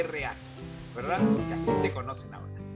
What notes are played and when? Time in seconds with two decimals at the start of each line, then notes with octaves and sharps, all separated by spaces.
1.17 E2 C#3 G#3 A3
1.38 E3
1.67 D3 F#3 G3 G4 A#4